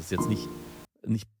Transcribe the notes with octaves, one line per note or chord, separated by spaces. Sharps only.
D#2 D3 F3 A#3 C6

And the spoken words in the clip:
es ist jetzt nicht, nicht